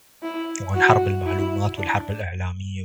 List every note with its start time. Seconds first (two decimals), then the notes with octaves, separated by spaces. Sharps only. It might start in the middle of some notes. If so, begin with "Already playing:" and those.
0.22 E4
0.74 F#4
1.26 E4
1.78 D4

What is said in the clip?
وعن حرب المعلومات والحرب الإعلامية